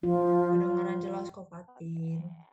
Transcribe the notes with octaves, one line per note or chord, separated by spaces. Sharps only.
F3 F4